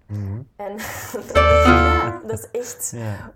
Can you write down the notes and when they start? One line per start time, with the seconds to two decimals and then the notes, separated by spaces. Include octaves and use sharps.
1.35 D#2 A4 C5 D5
1.65 B3 E4 F4